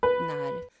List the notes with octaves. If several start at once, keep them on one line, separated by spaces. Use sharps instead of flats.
B4